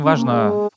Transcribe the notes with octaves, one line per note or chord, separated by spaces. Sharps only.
C#4
A#3
G#3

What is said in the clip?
важно, в